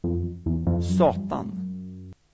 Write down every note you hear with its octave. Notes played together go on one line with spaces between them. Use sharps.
F2
E2
F2
F#2
F2
G2
G#2
F#2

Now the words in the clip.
Satan.